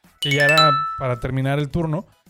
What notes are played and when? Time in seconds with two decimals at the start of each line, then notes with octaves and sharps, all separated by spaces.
0.22 F#7
0.31 C#7
0.40 A6
0.49 E7
0.58 E6